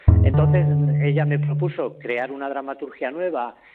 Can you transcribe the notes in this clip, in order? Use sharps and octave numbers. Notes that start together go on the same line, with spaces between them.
E2 G#2
D3